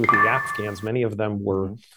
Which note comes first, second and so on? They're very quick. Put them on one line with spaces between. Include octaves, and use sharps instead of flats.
C7 D6 A6 C#6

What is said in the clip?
with the Afghans. Many of them were, mm-hmm.